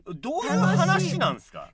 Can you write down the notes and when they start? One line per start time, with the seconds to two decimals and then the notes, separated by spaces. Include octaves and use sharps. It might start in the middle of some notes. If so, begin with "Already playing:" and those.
0.49 F#3
0.56 C#3
0.64 D3